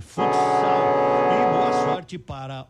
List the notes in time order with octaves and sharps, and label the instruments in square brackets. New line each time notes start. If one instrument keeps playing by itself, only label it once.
[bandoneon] B2 D3 F#3 B3 C#4 G#4